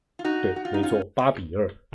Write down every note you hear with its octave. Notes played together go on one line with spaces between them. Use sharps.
F4
D#4 F#4
F#4
F4
D#4
C#4 F4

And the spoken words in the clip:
对，没错，八比二。